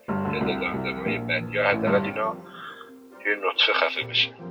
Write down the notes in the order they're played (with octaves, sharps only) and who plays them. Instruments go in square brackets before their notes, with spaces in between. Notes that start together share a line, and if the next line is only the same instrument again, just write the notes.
[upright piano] G1 G2
D2 D3
C2 C3
C2 C3
A#1 A#2
A1 A2
G1 G2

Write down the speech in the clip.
تعداد آدمای بد یا حداقل اینا توی نطفه خفه بشه.